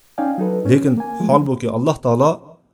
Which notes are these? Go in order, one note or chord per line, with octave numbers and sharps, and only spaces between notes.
C#4 D#4 D5 F5 G5 G#5
F#3 D#4 A4 B4
C#4
A#3 G#5
F3 G#3 A3